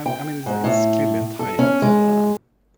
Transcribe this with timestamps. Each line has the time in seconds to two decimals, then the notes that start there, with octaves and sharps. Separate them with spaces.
0.06 G5
0.46 G#2
0.64 A2
1.39 A4
1.59 C#4
1.82 G#3